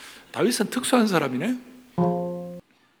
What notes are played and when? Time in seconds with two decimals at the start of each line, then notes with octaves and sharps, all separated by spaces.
1.98 F3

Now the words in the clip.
다윗은 특수한 사람이네.